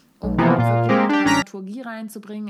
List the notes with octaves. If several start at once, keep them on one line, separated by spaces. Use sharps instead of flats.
B1
C3 E3 F3 A#3 B3
A#2 F4
G#3 A#3 C4 G4
D4 G4
A1 C#4 D4 A#5 A#6 B6